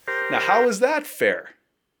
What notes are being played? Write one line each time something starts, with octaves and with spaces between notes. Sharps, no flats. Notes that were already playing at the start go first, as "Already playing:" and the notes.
G4 A#4 C5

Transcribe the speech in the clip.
Now, how is that fair?